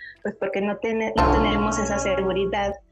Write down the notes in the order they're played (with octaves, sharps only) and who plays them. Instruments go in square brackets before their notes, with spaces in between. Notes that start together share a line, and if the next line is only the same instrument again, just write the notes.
[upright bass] B1 E4 [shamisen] D3 F4 A5 [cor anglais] C#4